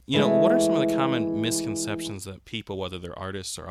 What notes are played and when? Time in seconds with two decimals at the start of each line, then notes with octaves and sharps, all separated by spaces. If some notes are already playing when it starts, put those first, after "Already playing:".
0.14 E3 G#3 A3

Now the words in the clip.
You know, what are some of the common misconceptions that people, whether they're artists or